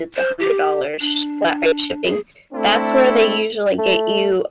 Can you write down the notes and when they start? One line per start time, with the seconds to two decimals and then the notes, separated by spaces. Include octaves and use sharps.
0.16 C5
0.40 G4
1.01 D4
2.05 G#4
2.54 A3 C4 D4 E4 A4
3.78 A3